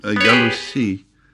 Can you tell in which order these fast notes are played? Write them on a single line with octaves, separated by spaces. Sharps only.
B3 C#5 B4 G4 G#4